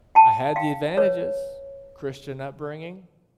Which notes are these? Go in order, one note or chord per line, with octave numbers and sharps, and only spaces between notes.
G5 A5
F5 G5
B4 C#5